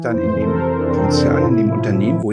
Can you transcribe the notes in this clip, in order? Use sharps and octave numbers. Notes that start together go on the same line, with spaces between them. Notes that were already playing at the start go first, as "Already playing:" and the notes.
Already playing: E3
F2 C5
C3
A4
A#4
E3
F2 D4
C4
F2 C4
D4
C3
F4
A2 E4
F3
A2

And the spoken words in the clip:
dann in dem Konzern, in dem Unternehmen, wo